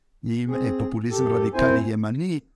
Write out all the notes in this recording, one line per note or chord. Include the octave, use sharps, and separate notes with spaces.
C4 G#4
F#2 G4 A4
F#2 C4 E4 C5 G#5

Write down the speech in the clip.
עם אה, פופוליזם רדיקלי ימני,